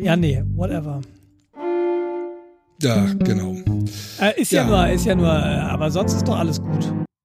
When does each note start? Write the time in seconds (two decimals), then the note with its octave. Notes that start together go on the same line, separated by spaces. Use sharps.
0.02 G#3
0.21 G1
0.70 D4
1.55 D4 F4
2.95 G3
3.21 F#3
3.66 G#2
4.63 A#1 F#2 C#3 F3
5.06 F1 C2 F2 B2 F3 G#3
5.57 F#2 F#3
5.96 E2 G2 D3 F3 A3 C4
6.64 G#2 D#3 F3 G#3 B3